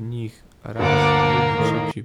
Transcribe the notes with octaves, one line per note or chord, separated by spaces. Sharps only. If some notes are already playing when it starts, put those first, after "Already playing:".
G1 D2 A#3 F#5 A5 D6
A2 D#3